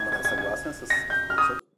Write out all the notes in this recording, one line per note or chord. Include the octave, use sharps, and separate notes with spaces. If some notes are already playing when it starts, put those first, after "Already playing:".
Already playing: G#6
G#6
G#6
G#6
A#6
G6
F6
D#6